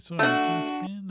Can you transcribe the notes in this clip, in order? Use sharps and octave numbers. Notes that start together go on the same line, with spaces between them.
A3 D4 F#4 F#5